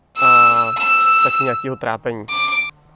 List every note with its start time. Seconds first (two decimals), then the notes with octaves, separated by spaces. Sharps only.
0.17 E6
0.77 E6
2.29 D6